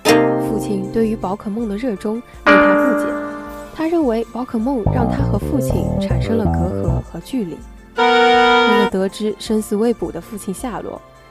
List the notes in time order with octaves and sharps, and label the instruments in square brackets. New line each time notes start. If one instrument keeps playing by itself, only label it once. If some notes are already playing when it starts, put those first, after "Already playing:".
[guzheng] C3 A#3 C4 D#4 A4
[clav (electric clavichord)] G#3 A#3 D5 [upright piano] D4
[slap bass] G1
B1
A#1
D2
C3
D#1
G3
B1
G2
E2
G2
B1
[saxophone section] B3 A#4 [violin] F#5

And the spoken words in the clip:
父亲对于宝可梦的热衷令他不解，他认为宝可梦让他和父亲产生了隔阂和距离。为了得知生死未卜的父亲下落，